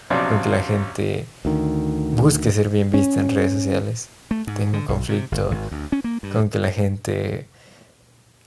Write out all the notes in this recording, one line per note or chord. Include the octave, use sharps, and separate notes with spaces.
A#1 C3 F#3 C4 C#4 D5
D2 D#3
C#4
A3
G#2
D3
B1
C3
G1
G#1
D2
C#4
A#3
G2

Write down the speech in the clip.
con que la gente busque ser bien vista en redes sociales. Tengo conflicto con que la gente